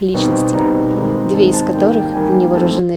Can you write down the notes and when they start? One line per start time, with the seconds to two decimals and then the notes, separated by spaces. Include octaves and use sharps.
0.14 B2 G3 C4 D#4
0.54 B2 G3 C4 D#4 A#5
0.94 G#2 D#3 G#3 C4
1.34 G#2 D#3 G#3 C4 A5
1.54 A5
1.73 D#3 G3 A#3 G5
1.93 G5
2.14 D#3 G3 A#3 G#5
2.52 G#2 F3 A3 C4 E4 A5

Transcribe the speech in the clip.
личностей– две из которых не вооружены